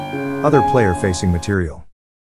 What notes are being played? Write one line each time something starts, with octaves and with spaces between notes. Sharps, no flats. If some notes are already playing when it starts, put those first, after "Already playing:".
Already playing: G1 G5
C#3
G1 G#5
G1